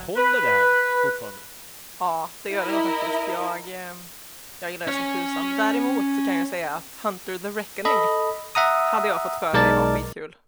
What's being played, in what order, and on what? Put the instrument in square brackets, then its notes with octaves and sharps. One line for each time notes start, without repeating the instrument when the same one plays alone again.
[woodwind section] B4
[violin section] E4 A#4 D#5
[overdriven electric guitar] C#4 C#5
[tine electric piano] A4 D#5 B5
E5 F#5 A#5 D#6
B1 G#3 A#4 D5 A5 A6